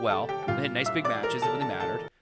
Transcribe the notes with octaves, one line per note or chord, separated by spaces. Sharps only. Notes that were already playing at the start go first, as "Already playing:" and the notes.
Already playing: G4 G5
A4 A5
G4 G5
G5
A#2 G3 F4 F5
E5 E6
D5 D6
A#4 A#5
A4 A5
A4 A5
A4 A5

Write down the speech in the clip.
well, and they had nice big matches that really mattered.